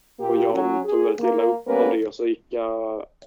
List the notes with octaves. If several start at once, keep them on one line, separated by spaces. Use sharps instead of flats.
A#2 A#3 G4
F#3 C#4
G#4
A#3
G3 A#3 B3 C#4 A#4 B4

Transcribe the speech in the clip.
och jag tog väldigt illa upp av det och så gick jag,